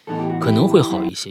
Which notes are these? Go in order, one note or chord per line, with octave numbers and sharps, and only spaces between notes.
A2 E3 B3 D#4 A4
G4
F#4
E4 G4
F#3 C4 E4